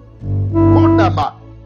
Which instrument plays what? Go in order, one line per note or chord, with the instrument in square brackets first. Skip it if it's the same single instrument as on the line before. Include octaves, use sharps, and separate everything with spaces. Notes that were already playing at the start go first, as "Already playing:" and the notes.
[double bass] G1
[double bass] G1 [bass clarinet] E4